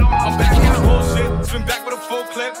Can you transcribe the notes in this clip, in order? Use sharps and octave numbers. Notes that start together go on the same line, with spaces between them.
E4 G#5 A5
E2 C#4 E4 F5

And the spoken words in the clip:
I'm back on my bullshit, spin back with a full clip.